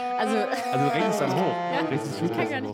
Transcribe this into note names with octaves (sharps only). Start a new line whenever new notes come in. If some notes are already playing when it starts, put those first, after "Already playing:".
Already playing: B3
C4
B3
C4
A#3
B3
A#3
A3
G#3
G3
F#3
F3
E3
D#3
A2
G2
A2
A#2
A2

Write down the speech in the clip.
also. Also du rechnest dann hoch. Ja, rechnest die ich kann Schulklasse gar hoch.